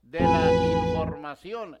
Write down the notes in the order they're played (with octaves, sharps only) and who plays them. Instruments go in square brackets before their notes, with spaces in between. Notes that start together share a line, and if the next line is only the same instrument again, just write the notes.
[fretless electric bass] A1 F2 [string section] B4 G#5